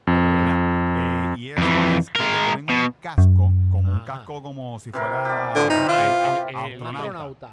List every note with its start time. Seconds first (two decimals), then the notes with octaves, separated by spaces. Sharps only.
0.07 F2
1.58 F2 E3
2.16 G#3 A#4
2.69 B2
3.18 F#2
4.93 C3 E3 A#4
5.25 G4 D5
5.55 D3 E3 F4 G4
5.70 C3 D#4
5.89 F4